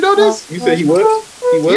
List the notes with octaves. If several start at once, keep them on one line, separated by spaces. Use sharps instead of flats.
A3
B3
A4
B4